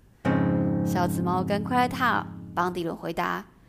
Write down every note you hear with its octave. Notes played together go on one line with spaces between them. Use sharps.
F2 G#2 C#3 C4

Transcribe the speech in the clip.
小紫猫跟快乐塔帮迪伦回答